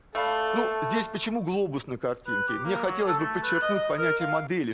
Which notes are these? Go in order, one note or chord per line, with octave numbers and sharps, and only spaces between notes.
A3 A4 D5 F5 B5
B4
G4
A#3
F#3
A4
A3
B4
D#5
D#5
A#4
F5